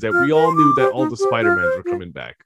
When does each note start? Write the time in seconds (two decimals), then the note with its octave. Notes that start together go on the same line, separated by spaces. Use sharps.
0.11 F4 F6
0.33 A#4
0.43 C6
0.54 D#4 D6
0.77 G4 C5
0.98 D#4
1.19 G4 C5
1.41 F4 F6
1.63 C5
1.84 F4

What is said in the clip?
that we all knew that all the spider-mans were coming back.